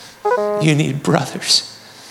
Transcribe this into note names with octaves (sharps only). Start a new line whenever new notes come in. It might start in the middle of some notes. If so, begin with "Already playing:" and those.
G#4
B4
G#3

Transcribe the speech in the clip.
You need brothers.